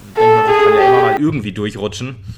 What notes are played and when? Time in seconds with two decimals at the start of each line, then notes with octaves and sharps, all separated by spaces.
0.17 A4
0.48 G#4
0.78 G4